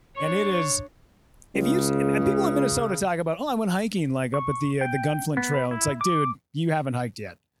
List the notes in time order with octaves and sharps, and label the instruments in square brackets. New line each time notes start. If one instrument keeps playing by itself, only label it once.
[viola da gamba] D4 C#5 [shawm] C#6
[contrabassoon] C#2 [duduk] C#3
[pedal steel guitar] C#6
G5
B3
B4
E4
D6